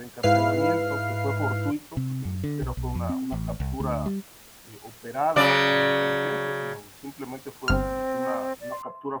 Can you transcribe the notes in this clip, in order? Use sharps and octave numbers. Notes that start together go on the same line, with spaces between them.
G#2 E4 B4 F5 F6 C7
C3
F#2
D3
B1
B1
F2
C4
A1
C2
D2
G3
C#3 F#3 D5
G1 C4 F6
D5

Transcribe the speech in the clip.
encarcelamiento, que fue fortuito, porque ni siquiera fue una, captura eh, operada con inteligencia, sino simplemente fue un, una, una, captura